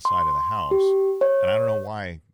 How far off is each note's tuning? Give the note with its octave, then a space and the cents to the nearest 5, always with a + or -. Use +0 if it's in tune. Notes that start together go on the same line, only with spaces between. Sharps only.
C6 -5
G4 -15
C#5 -25